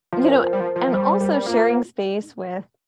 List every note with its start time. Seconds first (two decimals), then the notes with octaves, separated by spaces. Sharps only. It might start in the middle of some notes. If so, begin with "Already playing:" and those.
0.13 F3
0.22 C5
0.30 A#4
0.39 C5
0.53 G3
0.60 F3
0.76 F3
0.88 F3
0.93 G3 C5
1.20 G3 A#4
1.46 A#3 F4